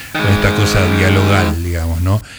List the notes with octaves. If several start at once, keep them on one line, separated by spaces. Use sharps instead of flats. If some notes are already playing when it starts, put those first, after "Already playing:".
D#3 G#3